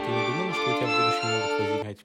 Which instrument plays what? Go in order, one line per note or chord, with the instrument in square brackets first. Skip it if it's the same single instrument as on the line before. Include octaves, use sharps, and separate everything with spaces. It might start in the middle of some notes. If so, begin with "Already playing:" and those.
Already playing: [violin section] A3 D4 G4
D6
D4 F4 A4 D6
E6
D4 A4 F6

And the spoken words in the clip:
ты не думала, что у тебя в будущем могут возникать